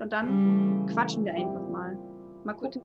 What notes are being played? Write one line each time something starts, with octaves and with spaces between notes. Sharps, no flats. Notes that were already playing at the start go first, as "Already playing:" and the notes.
C#3 G3
E3 A3
C#3
E3 A3
A#2
G3 C4 E4 G4
A#2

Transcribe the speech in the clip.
Und dann quatschen wir einfach mal. Mal gucken,